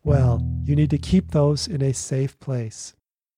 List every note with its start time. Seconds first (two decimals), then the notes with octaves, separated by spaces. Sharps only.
0.07 E2 B2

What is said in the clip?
well. You need to keep those in a safe place.